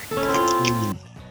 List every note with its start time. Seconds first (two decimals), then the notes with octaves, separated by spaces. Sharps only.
0.11 A4
0.17 C#4
0.22 E4
0.28 C4
0.34 F4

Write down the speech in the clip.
うん。